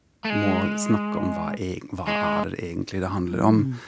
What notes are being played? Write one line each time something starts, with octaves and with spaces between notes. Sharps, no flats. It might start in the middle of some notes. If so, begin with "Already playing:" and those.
A3
G#3
G#3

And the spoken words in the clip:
må snakke om hva, eg- hva er det egentlig det handler om.